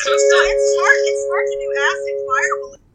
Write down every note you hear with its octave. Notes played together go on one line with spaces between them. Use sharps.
G#4 C#5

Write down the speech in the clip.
Just No, it's smart. It's smart to do acid. Fire will.